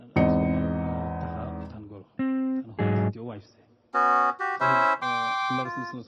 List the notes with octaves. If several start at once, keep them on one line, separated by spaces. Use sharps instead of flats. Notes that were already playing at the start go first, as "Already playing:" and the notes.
E2 G#2 C4 D#5 C#7
C4
G#2 F#3 D#4 G#4
B3 C#4 F#4
F#4 G4
C#4 E4 C5 E5
G5 C6 D6
F4